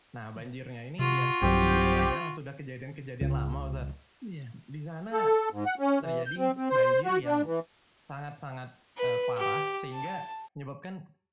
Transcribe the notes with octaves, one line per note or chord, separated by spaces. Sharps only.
C3 F4 F#4
B1 G2 F#3 C4 G4
C#2
A4
G#2
F#5
C#4
E3
G6
C4
C4
C5
F#4
D4
E3
B4
G4
A5